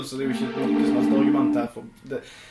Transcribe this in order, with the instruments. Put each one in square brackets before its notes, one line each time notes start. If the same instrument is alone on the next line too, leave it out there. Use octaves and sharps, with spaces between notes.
[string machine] A3 A#3 G4
[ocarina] D4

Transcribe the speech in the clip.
Så det er jo ikke noe som helst argument her for det.